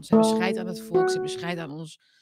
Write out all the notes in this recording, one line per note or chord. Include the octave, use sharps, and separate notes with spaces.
A3
F#4